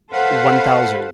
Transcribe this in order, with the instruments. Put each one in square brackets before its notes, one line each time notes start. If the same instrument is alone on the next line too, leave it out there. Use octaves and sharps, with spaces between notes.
[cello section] A4 B4 C5 [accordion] F5 F#5